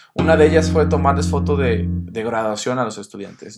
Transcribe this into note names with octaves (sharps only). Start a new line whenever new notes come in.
F2 D#3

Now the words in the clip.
Una de ellas fue tomarles foto de, graduación a los estudiantes.